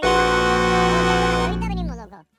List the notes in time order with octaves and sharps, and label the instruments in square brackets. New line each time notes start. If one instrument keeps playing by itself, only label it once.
[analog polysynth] A#1 [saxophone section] F2 F#4 [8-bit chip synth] B4 F#5 C6